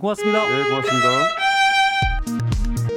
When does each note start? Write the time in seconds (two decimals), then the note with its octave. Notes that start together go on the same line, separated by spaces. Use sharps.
0.19 G#4
0.86 E5
1.39 G5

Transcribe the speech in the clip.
고맙습니다. 네, 고맙습니다.